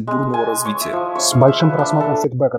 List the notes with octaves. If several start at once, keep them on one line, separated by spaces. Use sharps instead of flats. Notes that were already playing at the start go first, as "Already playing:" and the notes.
G#3
G#5
C#5
E5
F3
C#5
F5
E5
B4
D4
A4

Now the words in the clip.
бурного развития. С большим просмотром фидбэка,